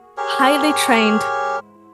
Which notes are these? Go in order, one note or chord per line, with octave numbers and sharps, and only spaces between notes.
G4 G#4 A#4 C#5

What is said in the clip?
highly trained,